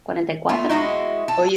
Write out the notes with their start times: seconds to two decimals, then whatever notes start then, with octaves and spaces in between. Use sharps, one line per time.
0.49 A3 B3 F4
0.70 G#3 E4 F#4 D#5
1.28 A4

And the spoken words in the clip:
44, Hoy